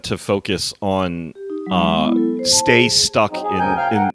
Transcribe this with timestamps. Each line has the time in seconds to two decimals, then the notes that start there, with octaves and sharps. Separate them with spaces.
1.35 G4
1.50 D#4
1.66 F#3
1.78 G#3
1.93 B3
2.06 E4
2.17 A4
2.39 C5
2.52 A5
2.66 G#4
3.31 F#3 C4 D#4
3.43 G#4
3.59 D2 C#3 C4 A#4 G#5 G6
3.77 F5 G5 F6
3.94 A#4 F#5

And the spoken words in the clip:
to focus on uh, stay stuck in, in